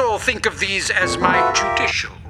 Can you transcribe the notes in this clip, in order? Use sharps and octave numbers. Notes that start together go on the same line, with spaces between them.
F2 A#2 C#6
E3 G3 A3 B3 C4
F4 F#4 A4 B4 E5
F4 G4 A#4 E5